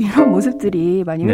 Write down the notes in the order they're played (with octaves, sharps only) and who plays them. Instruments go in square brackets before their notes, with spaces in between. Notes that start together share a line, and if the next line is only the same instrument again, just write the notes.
[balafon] C#4 D4 G#4 C5 D#5 E5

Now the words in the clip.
이런 모습들이 많이 네.